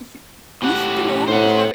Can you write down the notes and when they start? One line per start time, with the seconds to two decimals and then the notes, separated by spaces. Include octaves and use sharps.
0.62 A2 G4 F#5
1.28 A2 C5 F#5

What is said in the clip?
ich, nicht gelogen, ich habe